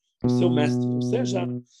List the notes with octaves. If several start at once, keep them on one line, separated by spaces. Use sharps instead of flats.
B2